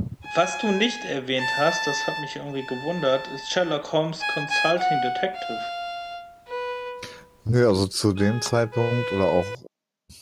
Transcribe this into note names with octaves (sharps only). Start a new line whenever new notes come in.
G#5
A5
A5
G#5
G#5
F#5
F5
B4
G#4
B4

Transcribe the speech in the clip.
was du nicht erwähnt hast, das hat mich irgendwie gewundert, ist Sherlock Holmes Consulting Detective. Nö, also zu dem Zeitpunkt oder auch,